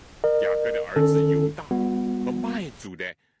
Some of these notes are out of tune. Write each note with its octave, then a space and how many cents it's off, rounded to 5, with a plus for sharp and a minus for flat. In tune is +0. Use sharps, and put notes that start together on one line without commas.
A#4 +0 D#5 -45
D#3 -45 C#4 +0 A4 +0
G3 +30 B3 +0 F#4 -40